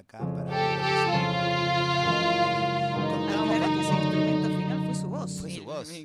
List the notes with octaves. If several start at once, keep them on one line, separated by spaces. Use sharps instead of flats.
F2 C#3 F3
G4 A4
G4 A4
F2 C#3 F3 F4
F#2 C#3 E3 G#3
F#2 C#3 E3 G#3 D#4
D3 F#3 A3